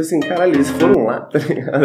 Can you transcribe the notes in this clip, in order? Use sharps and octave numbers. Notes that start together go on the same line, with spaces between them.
D#5
C6
F2
C#4
C3